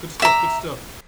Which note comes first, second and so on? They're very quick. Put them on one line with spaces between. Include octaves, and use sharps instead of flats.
D6 E5 A#5